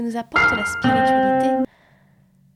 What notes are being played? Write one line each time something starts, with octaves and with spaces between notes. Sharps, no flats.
F6 C7
C4